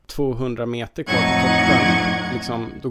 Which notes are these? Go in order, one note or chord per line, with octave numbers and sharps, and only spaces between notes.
F2 A2 D#4 F#5 C#6 G#6